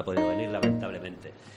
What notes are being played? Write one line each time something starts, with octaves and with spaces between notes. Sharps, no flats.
D#4
A#2 A#5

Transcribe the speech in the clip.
ha podido venir, lamentablemente.